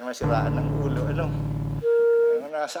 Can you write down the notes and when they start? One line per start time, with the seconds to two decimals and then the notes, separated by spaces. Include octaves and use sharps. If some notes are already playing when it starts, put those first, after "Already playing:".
0.22 A1 D3
1.82 A#4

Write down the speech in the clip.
naman nasiraan ng ulo. Ano? Nasa